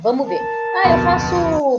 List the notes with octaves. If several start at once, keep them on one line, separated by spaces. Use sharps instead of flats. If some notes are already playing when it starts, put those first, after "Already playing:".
A#4 A5
D1 F2 B2 B5 C6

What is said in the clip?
Vamos ver. Ah, eu faço